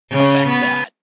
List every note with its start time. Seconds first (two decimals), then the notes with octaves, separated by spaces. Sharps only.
0.12 C#3
0.49 B3